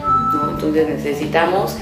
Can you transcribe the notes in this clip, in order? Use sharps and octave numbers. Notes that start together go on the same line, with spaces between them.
E6